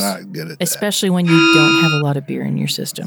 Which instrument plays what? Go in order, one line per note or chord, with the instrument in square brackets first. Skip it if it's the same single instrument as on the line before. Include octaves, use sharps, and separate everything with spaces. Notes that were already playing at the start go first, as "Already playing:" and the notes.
[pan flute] E4 [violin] D#6 F6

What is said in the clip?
not good at that. especially when you don't have a lot of beer in your system.